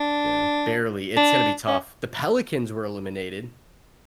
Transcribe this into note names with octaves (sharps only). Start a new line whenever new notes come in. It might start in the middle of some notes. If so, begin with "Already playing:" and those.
Already playing: D4
D4
C#4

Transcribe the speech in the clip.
Yeah. barely. It's gonna be tough. The Pelicans were eliminated.